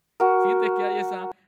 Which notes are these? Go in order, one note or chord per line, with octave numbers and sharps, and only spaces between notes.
F#4 A#4